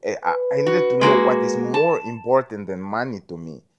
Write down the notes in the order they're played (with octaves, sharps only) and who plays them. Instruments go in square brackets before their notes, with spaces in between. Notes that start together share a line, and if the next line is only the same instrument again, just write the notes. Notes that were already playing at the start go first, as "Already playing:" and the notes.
[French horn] B4
[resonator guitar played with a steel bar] F#4
G#3 A#3 F#4
A5